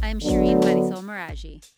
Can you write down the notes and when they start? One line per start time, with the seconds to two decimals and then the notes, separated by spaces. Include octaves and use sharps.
0.22 D3 F#3 B3